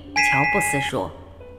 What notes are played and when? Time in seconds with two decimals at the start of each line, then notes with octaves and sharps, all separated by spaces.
0.16 G#5 G#6 B6 C7 D#7 E7
0.44 B6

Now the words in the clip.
乔布斯说